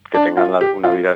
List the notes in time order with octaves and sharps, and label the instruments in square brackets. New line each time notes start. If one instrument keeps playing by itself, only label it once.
[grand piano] D4
F4
G4
F4